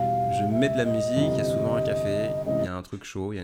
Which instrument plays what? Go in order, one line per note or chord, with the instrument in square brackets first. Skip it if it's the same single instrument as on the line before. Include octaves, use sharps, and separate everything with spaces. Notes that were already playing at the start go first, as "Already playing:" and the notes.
Already playing: [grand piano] E2 B2 G3 [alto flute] F5
[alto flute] E5
D#5
[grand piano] G1 F2 C3 E3 G3
[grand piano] C3 E3 G#3 C#4 [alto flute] D#5